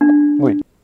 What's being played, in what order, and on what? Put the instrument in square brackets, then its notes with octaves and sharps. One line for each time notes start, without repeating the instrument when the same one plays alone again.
[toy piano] D4